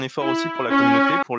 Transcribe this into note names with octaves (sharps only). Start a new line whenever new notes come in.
E4
C#4